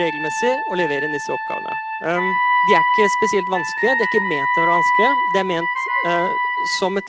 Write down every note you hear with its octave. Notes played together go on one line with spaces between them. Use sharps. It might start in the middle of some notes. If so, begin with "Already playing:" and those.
Already playing: A5
A5
B5
A5
A#5
B5
A#5
B5
B5
C6
B5